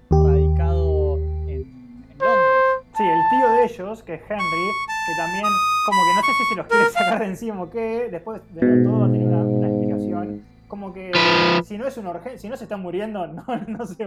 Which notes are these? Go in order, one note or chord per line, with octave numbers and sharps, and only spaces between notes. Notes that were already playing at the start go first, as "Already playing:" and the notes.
D#2 G4
C5
A5
C#6
A5
D#6
B5
C#6
A#4
F5
G#2 B2
F3 B4